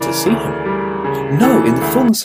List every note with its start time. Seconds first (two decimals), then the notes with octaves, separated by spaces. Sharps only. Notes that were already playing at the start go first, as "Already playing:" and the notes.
Already playing: C#3 E3 A#4 D5
0.26 D2
0.65 G3
1.04 C#3
1.43 E3 A4
1.82 D2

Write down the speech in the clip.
to see him. No, in the fullness